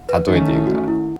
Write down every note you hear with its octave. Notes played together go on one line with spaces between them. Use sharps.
B4
D#3 A3 C#4 D#4
E4
F#4
E4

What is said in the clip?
例えて言うなら